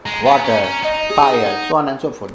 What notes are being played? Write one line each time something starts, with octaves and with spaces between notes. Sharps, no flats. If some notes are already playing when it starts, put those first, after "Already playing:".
G#3 A#5
B3
A#5
C#4
A#5
C#4
D#4 D#5
G#4
F#5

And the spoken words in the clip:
water, fire, so on and so forth.